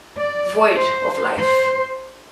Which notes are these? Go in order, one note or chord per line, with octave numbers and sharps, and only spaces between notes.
D5
C5
C5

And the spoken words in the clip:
void of life.